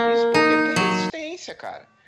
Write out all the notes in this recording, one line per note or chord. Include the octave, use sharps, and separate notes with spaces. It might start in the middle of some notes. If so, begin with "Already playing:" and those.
Already playing: A#3
D#4
F#3